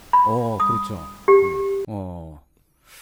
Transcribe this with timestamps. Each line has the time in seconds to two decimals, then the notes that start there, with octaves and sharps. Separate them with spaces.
0.13 B5
0.60 D#6
1.28 G4